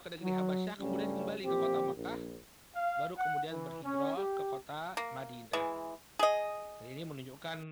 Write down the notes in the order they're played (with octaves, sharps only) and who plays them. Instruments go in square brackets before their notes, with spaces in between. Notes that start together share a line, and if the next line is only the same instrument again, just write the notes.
[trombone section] F#3
C#2 G2 C#3 G3 A3 C#4
A1 A#2 F3 C4 G4
A#1
[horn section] F5
F#5
E3
C#4
G4
[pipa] A#3
E3 G#3
G#4 D#5